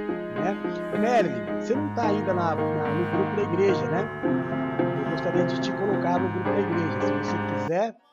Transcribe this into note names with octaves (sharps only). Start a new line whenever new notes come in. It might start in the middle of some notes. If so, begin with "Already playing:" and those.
Already playing: G#3 D#4 G#4
F3
G#3 D#4 G#4
F3
G#3 D#4 G#4
F3
G#3 D#4 G#4
G#2
D#3 A#3 D#4
G#2
D#3 A#3 D#4
G#2
D#3 A#3 D#4
G#2
D#3 A#3 D#4
D2
C3 F3 C4
D2
C3 F3 C4
D2
C3 F3 C4
D2
C3 F3 C4
G#2
G3 D4 G#4 C5
G#2
G3 D4 G#4 C5
G#2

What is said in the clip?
né? O Merlin, você não está ainda na, na, no grupo da igreja, né? Eu gostaria de te colocar no grupo da igreja. Se você quiser